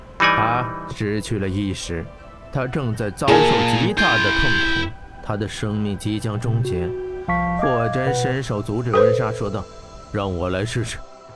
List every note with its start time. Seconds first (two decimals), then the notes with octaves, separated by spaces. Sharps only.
0.20 E3 G3 D#4 D5 G#5
3.28 A#2 G#4 A#4 G#5 A5
3.98 E4 C6 G6
6.44 C3
6.65 F#4
7.28 C2 F3 F5 A5 C#6 B6
7.59 D#5 F5 D6 G#6
8.05 B2 B4 F#5
8.94 A4 B4 C5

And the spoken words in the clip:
他失去了意识，他正在遭受极大的痛苦，他的生命即将终结。霍真伸手阻止温莎，说道：“让我来试试。”